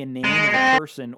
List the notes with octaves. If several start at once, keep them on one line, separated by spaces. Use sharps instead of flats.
G#3
C4